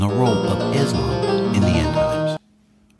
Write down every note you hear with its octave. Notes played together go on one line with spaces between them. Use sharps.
G2
A#1 A#4
F3
A#1 D4
A#2 F4
C2 F4
F3
G#4
C2 G4
A#2
D#3 F4
D4
D#3
D#4
D#3 D#4
D#3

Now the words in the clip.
the role of Islam in the end times.